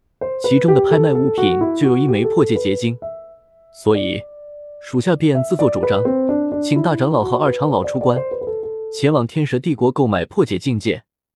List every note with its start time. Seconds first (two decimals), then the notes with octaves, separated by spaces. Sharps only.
0.21 C5
0.44 B4
0.68 G4
0.91 A4
1.15 A4
1.38 F#4
1.61 E4
1.84 F#4
2.08 G4
2.24 A4
2.39 A4
2.56 B4
3.02 E5
3.95 D5
5.35 E5
5.59 D5
5.83 B4
6.05 C4
6.29 D4
6.52 D4
6.76 E4
7.22 F#4
7.46 B4
7.69 C5
7.84 D5
8.01 D5
8.16 C5
8.31 B4
8.41 B4
8.47 A4
8.63 A4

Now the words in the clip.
其中的拍卖物品就有一枚破戒结晶，所以。属下便自作主张，请大长老和二长老出关，前往天蛇帝国购买破解境界。